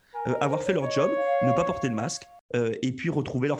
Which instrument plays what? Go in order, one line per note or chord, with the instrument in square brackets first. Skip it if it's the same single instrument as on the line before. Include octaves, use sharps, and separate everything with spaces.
[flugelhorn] A#4 [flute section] G#5
[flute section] D#5
C5
C#5
[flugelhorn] C#5 [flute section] D#5
[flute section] F5